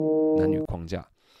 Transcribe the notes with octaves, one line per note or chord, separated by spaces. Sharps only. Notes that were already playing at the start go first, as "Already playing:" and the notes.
Already playing: D#3